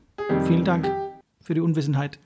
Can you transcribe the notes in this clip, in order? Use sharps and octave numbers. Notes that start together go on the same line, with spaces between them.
G#4
F2 C3 D#3 G3 G4
G4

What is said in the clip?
vielen Dank für die Unwissenheit.